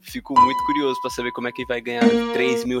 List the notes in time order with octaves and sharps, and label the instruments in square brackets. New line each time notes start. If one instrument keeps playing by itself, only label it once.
[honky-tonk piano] B5
A#3